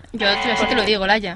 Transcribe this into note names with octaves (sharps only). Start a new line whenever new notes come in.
A4 C#5 F#5 G5 B5 C6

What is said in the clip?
Yo así te lo digo, Laya.